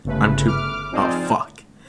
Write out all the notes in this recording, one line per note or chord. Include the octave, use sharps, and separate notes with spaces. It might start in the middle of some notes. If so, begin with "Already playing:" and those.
G1 C#3 A3 B4
D6 F6
F3 C4 D#4 G#4 C5 D5